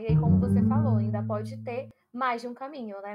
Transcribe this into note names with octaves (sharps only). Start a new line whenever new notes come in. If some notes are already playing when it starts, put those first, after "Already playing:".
D#2 D#3
F#2 F#3
G2 G3
A2 A3
A2 A3